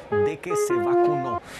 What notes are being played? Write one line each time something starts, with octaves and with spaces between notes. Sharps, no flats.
G#4
G#4
F4